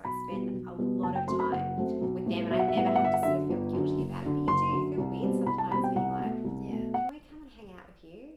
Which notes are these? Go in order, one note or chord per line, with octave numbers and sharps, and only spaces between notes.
B1 B5
B2 G3 B3
B1
B2 G3 B3
F#1 A5
G5
F#2 F#3 A3 C4 C6
B5
F#1 F#5
F#2 F#3 A3 C4
B1
A2 G3 B3
B1 E5
F#5
E5
A2 G3 B3 F#5
E5
F#5
G1 E5
F#5
F#2 D3 E5
G1
F#2 D3
F#1
F#2 D3
F#1 C6
F#2 D3
C2
B2 G3 C4
C2 B5
A5
B2 G3 C4 B5
G5
C2 F#5
B2 A3
C2
B2 A3
F#5